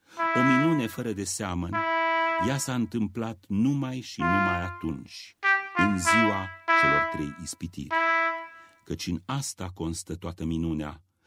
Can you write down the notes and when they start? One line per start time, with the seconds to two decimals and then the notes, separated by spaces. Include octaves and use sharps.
0.19 E4
1.74 E4
4.21 F4
5.44 G4
5.76 F4
6.06 E4
6.69 E4
7.92 E4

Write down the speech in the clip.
o minune fără de seamăn, ea s-a întâmplat numai și numai atunci, în ziua celor trei ispitiri căci în asta constă toată minunea,